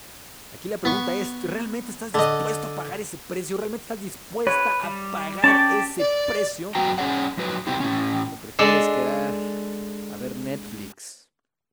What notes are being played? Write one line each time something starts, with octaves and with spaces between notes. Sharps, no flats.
B3 C#6
D3 D#5
B4 C#5
G3
C#4 G4 D5 A5 C#6
D5
F#2 B3 F#4 G5 A#5
C#4 D4 G#4 C#5 D5 F#5
F2 F#3 B4
C3 G3 B3 C4 E4 G4
A2 C#4
G#3 D4 A4